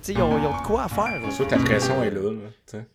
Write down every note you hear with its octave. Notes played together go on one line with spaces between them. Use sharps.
A#2
E2
C#6
A#1
D7
C#4
G2
B2
G4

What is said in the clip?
tu sais, Ils ont, ils ont de quoi à faire. C'est sûr que la pression euh, est là, là.